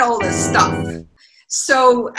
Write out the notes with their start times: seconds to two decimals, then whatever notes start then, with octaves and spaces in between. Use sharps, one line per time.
0.21 E2 G2 D#3 E3 C4 G4 F#5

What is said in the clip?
all this stuff. So